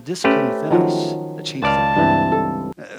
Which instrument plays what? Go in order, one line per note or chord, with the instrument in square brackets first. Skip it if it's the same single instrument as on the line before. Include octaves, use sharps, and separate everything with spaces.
[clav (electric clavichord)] A3 G4 B4 [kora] C#4 C5
[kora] D#3 F3 F#3
[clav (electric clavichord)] C#2 D5 F5 [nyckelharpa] A5
[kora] G2 E3 C4
A4